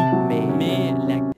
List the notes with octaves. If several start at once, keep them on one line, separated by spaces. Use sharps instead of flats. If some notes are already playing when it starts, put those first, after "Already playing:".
Already playing: C3 A5
F#3
D#3
C#4
C3
C#4
C#4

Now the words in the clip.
Mais, Mais la-